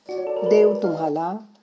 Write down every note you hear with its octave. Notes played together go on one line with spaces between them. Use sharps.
F#4 D5
C#5
A4 D5
A#4
B4
D5
D#5 F5